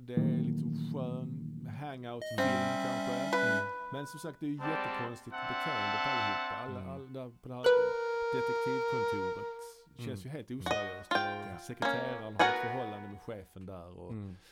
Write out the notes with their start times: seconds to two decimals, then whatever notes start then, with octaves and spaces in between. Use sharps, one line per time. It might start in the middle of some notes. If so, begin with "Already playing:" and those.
0.17 A#2 D#3 E3 F#3 A3 A#3
2.22 D#5
2.38 G3 C4 C#4 E5
3.33 B4
4.60 G3 G#3 C4 D5 F#5 A5
5.31 C4 D4 E5 F#5 A5 C6
7.64 A#4 B4 F#6
10.66 F#4 D#5
11.11 F4 G5
11.82 A#3 C#4
12.39 B3 F#4 A#4 F#5 G#5